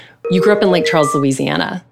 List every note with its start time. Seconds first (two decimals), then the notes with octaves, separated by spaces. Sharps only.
0.25 A#4
0.40 G4
0.55 D#5
0.71 A#4
0.85 B6
0.99 D6